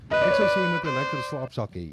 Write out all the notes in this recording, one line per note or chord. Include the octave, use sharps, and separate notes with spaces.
B4 D#5
D5
C#5
D5
C5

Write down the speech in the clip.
Ek sou sê jy moet 'n lekker slaapsak hê.